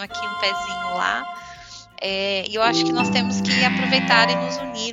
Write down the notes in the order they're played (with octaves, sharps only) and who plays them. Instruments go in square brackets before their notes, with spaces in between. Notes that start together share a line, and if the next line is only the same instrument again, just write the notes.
[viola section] F5 C6
[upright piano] E3 G4
G2 A5 E7
[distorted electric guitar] F2
[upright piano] D5 F5 B5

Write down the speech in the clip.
aqui, um pezinho lá. É, e eu acho que nós temos que aproveitar e nos unir